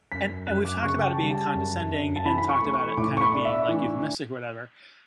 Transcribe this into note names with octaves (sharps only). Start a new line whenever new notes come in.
F#2 B6
F#2 F#6
D6
C#3 C#6
G5
A5
G3
A5
F#2
F#2
A5
E3 B5
B5
C#6
A3 B5
C#6
A2 D6
C#6
B5
D4
E5
E3